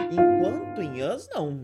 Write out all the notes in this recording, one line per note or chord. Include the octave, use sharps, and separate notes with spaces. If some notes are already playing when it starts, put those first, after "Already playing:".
Already playing: F4
F4